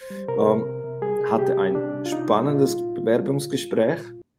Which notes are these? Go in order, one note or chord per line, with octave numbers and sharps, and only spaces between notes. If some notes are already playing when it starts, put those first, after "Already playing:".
Already playing: C5
G3
C3 A#4
C3
C3
C3
G3 G#4
C3
C3 G4
G3
C4
C3 D4
C3
F4
C3 D#4
G3
A#2 F4
A#2
A#2
G3
G3
A#2
G3
A#2
A#2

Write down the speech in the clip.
Ähm, hatte ein spannendes Bewerbungsgespräch